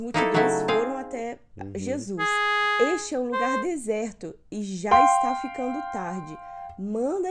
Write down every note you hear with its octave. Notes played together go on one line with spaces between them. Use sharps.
A#3 D#4 E4 A4
C#3 F#3 A3 D#4 E4 A4
C4 G#4 F5
G#4
C5
F5 G5 C6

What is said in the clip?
multidões foram até uhum. Jesus. Este é um lugar deserto e já está ficando tarde. Manda